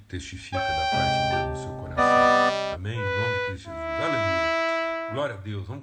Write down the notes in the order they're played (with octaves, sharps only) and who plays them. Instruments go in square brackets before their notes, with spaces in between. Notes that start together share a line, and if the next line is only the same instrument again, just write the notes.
[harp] C#5 E6 G6 [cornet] G5
[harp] G#2 C3
G4 A5
[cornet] G3 [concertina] B3 D5 [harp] D#5
[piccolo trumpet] B4
E4